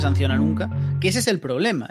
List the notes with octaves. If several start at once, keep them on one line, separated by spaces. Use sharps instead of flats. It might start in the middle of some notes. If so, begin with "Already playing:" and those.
Already playing: F#2
A3
C#3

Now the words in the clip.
sanciona nunca, que ese es el problema.